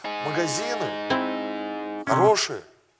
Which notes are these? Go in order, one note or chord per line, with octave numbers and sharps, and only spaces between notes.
D#4 G#4
C4 E4
C3 C#4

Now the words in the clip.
магазины, хорошие,